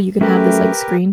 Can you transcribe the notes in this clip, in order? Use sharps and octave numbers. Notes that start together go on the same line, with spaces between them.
F#3 A3 C#4 G4 A#4 B4 E5